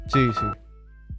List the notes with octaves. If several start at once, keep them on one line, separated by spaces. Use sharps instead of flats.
E6
E6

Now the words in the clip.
Sí, sí.